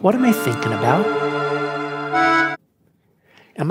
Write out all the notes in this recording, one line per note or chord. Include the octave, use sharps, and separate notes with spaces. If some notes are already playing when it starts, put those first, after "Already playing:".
D3 F5
E4 F#5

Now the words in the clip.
what am I thinking about? Am